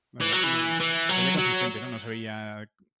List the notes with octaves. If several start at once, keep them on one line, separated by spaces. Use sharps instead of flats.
E3
F#3
E3
E3
F#3
F#3